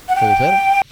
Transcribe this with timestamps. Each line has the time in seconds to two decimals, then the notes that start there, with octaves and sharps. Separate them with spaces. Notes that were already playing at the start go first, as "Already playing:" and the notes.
0.08 F#5
0.15 G5